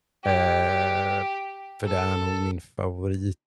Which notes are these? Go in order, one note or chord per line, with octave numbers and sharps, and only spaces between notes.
G4
A4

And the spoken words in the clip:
Eh, för det är nog min favorit